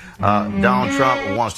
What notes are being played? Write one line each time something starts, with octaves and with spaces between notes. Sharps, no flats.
G#2
G3
C#4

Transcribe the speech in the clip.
Uh, Donald Trump wants